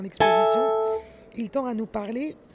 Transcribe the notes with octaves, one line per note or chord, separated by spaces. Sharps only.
A4 E5 G#5